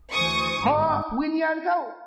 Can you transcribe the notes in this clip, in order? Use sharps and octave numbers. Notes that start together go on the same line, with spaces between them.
D2 E3 C5 G#5 C#6 D#6
G1 G#2